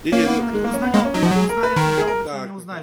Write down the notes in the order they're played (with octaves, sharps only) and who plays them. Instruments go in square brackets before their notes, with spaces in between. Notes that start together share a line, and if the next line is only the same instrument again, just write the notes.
[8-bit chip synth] A#3 [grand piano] C#4
[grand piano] B3
A#3
G#3
A#3
C#4
B3
[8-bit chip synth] G#3 [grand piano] A#3
[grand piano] C#4
[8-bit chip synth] F#3 [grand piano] D#4
[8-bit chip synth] F3 [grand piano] F#4
[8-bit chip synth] F#3 [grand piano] G#4
[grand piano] A#4
B4
[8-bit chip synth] D#3 [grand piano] A#4
[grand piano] G#4
A#4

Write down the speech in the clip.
Nie, nie, no, takie uznaniowe, no nie uznajesz tą żałobę, tak, czy nie uznajesz.